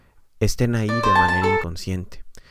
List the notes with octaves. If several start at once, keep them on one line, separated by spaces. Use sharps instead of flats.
D5
C5
A5
A5
A4